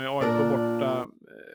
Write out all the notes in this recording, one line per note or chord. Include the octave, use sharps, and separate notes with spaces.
A#2 D4 A#4 D5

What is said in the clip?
ju AIK borta.